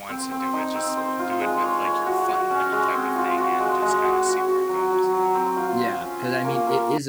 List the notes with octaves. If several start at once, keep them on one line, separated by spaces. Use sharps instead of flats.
C4
C4
D#4
C4
C5
F4
G#3
C#5
C#5
F#4
F#4
C#4
G#3
C4
F4
F#4
G#3
G#3
F#4
F#4
F#4
F#3
F#3
F#3
C4
F4
F4
C#4
F4
A#3
A#4